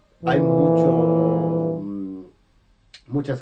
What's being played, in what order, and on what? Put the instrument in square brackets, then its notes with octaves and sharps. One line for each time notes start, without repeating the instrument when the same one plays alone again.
[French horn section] F2 A#2 E3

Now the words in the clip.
hay mucho, mm, muchas